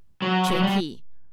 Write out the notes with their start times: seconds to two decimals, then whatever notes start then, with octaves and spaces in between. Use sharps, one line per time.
0.22 F#3
0.51 F#3
0.63 G3